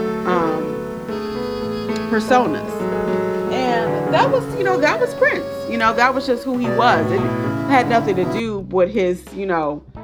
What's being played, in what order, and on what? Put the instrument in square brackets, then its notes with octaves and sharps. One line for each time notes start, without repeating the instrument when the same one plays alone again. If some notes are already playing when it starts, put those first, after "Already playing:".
Already playing: [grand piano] F#3 A3 [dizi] A4
[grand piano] B3
[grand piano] A3 [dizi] G#4
[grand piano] B3
A3
A3
G#3
[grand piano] G#3 [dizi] A4
[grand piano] F#3
G#3
F#3
F#3
E3
D3
C#3
[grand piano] C#3 [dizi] A4
[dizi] B4
C#5
E5
D5
C#5
[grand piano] B2 [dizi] D5
[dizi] E5
[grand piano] A2
[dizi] F#4
[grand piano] B2
[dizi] E4
[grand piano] C#3
D3
[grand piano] B2 [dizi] E4